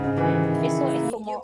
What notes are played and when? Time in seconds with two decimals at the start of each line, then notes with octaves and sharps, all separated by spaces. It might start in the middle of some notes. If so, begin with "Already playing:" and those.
Already playing: G#2 C#3
0.17 D#3 E3
0.51 E4
0.86 A#3